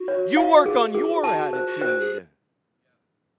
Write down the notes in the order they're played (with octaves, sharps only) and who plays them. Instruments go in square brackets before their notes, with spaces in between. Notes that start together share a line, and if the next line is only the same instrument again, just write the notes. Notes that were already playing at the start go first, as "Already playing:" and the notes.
Already playing: [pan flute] F#4
[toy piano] C#5
F5
G#4
G#4
[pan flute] F#4 [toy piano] A5
[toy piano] C5
[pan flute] F#4
[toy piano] C5
[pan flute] G#4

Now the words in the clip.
You work on your attitude.